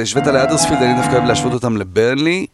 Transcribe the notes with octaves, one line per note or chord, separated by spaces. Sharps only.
E2 D3 F5
E5
F5
E5
F5
E2 D3 G#5
F5
G#5
E2 D3 F5
F5
F5